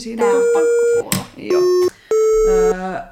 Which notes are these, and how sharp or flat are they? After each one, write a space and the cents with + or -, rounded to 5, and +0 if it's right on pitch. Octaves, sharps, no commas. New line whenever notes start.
A#4 +20
F#4 -40
A4 -10